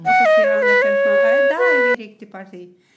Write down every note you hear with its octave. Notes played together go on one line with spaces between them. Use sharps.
F#5
D#5
C#5
B4
C#5
B4